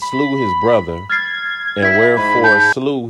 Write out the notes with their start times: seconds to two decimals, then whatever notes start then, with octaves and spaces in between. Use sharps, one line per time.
0.02 B5
1.10 F6 G#6 A6 C7
1.83 E4 G#6 B6
2.17 G#2 B5
2.44 A5 G6